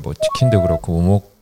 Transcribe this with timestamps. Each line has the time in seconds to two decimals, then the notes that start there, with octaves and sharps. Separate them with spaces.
0.20 D#5
0.30 C#6
0.40 E5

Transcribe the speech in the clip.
뭐 치킨도 그렇고 못 먹.